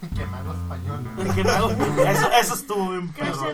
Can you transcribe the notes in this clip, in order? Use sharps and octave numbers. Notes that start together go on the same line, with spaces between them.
G#2
F#2
F2
B2
A2
G#2
F#2
G#2
C#3
D3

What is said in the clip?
que mago español. Que eso, eso estuvo bien perro.